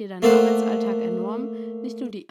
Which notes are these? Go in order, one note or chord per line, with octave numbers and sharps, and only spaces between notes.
A3 A#3 A4 C5 F#5